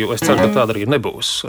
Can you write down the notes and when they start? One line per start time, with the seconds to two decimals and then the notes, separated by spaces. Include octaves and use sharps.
0.22 E3
0.27 G#2
0.32 C#3
0.38 F#2
0.43 G#3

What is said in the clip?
Es ceru, ka tāda arī nebūs.